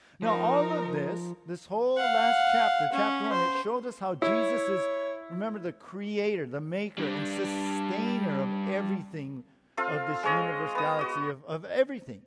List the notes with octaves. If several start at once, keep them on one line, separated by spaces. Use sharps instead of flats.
F3 D#4 A#4
F5 F#5
C#4
C5
E4 C#5
G3 D4
C4 F4 A4 F5
G#3 C4 C#5 D#5
B3 D#6
F#4 D#5